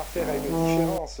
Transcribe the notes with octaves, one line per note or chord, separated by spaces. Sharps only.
G#1
E3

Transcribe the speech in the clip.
affaire à une différence,